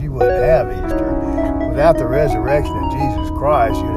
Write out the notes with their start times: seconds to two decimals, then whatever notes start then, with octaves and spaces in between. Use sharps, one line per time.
0.21 F#4 B4
0.29 C#5
0.39 B4
0.84 E4
0.91 D#4 C#5
1.08 C#4
1.26 C#4
1.37 D#4 E5
1.43 C#4
1.61 D#4 E5
1.78 E4 D#5
1.95 D#4 D#5
2.13 D#4 E5
2.26 F#4
2.30 E4 F#5
2.42 E4
2.48 G#5
2.53 D#4
2.65 B5
2.77 C#4
2.83 A#5
3.00 D#4 G#5
3.18 B5
3.23 D#4
3.47 F#4
3.53 C#6
3.64 C#4
3.70 D#4 B5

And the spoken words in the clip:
you wouldn't have Easter. Without the resurrection of Jesus Christ, you'd